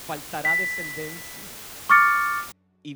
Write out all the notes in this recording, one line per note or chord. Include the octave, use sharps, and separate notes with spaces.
B6
C#6 D6 F6 A6 C#7